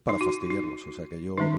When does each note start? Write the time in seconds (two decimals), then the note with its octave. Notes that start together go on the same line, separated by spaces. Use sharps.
0.09 D#4
0.21 F#4
0.50 D#4
1.38 D#3 G#3 C#4 D#4